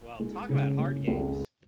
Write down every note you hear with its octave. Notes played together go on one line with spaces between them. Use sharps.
G#3
C#3
G#3
C#2